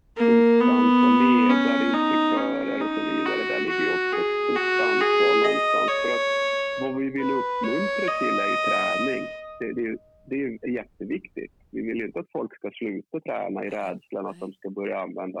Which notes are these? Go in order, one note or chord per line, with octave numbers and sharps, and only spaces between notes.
A#3
B3
C#4
D#4
C#4
D#4
F#4
F#4
G#4
F#4
G#4
D#5
C#5
B4
C#5
D#5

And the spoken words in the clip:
stort ansvar. Ledare, instruktörer och så vidare. Där ligger ju också ett stort ansvar någonstans. För att vad vi vill uppmuntra till är ju träning. Det, det, det är jätteviktigt. Vi vill inte att folk ska sluta träna i rädslan att de ska börja använda